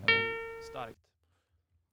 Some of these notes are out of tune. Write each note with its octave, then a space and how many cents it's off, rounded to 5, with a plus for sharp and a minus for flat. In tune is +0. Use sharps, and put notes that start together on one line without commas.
A#4 -40